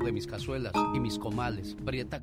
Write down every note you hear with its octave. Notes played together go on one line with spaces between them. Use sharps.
C#2 F4
G#3 D#4 A5 A#5 D#6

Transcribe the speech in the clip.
de mis cazuelas y mis comales, prieta